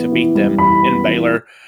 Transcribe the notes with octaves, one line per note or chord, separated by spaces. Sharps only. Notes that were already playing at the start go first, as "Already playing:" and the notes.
Already playing: E3 B3
E3
G3
E3 B5
B3
E3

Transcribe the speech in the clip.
to beat them in Baylor.